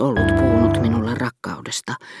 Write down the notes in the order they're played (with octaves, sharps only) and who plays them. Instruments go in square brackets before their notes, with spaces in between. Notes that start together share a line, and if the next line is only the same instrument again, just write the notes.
[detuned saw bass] D2 [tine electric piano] G2 G#6 [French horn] E4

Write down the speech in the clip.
ollut puhunut minulle rakkaudesta,